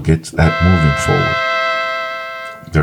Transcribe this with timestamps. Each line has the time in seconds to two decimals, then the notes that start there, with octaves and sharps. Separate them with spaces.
0.41 C5 E5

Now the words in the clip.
get that moving forward. There